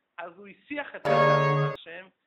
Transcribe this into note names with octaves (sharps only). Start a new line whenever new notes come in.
D3 G3 A#3 D#4 G#4 C#5